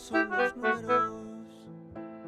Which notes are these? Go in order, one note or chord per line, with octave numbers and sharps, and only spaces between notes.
E4 G4
F#4
B3 G4
A3 F#4
B3 E4